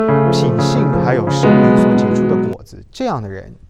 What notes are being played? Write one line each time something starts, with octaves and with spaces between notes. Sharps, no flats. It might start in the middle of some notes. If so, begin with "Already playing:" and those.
Already playing: A3
C#3
F3
F3
C#3
C#3
F3
F3
C#3
B2 G#3 B3
F#3
F#3
B2
B2
F#3